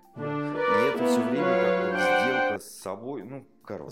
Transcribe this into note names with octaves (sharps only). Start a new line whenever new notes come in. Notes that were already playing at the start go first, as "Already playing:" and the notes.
D3 D4
A#4 B4 D5
A#3 B3 E4
F#3 F4 B4 C#5 F5
D4 C5 F#5 G5